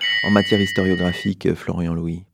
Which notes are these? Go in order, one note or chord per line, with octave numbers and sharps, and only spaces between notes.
A#6 B6 C#7 F#7